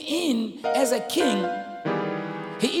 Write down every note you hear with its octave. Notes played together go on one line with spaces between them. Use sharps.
A#4 D#5 F5 F#5
D4 F4 B4 F5 G6
F5
D#3 E3 G3 B3 G4 G#4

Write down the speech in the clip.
in as a king, he